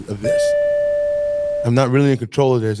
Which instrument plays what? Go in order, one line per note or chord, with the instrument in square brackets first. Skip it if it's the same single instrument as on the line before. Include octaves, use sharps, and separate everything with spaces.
[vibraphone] D5